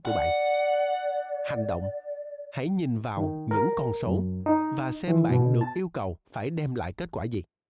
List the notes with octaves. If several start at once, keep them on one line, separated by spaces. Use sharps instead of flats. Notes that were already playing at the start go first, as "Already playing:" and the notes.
D5 F#5
D#3
A#4
F#2
D#4
E3
B2
A5